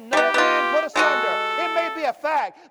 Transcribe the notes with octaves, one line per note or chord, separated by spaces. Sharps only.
G3 B3 G4
B3 F4
G#3 F#4 A4 D#5